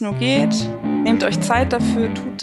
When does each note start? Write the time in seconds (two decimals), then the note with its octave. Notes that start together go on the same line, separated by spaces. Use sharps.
0.11 C3
0.35 E3 A3
0.60 A#2
0.84 A3 D4
1.07 G2
1.31 E3 G3
1.55 F2
1.79 D3 A3 C4
2.02 G2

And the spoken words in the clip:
nur geht. Nehmt euch Zeit dafür, tut